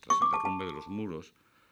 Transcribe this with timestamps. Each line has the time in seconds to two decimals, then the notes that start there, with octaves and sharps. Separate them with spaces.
0.10 C#6
0.22 D6
0.34 A5
0.45 A5